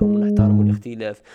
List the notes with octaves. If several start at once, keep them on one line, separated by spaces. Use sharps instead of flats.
G#3
G#2